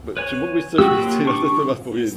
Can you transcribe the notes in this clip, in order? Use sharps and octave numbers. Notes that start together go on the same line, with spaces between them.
B4 C#5 G#5
F#4 G4 E6
F#3 A#3 F4
D4 C#6 D6